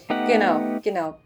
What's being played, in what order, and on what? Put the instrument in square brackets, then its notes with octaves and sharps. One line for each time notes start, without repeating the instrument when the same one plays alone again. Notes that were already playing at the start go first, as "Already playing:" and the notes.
[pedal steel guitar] A3 B3 D#4 G4 F#5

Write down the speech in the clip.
Genau, genau.